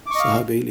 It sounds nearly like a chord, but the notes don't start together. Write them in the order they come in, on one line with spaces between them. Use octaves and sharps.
D6 C#6 D#5 F5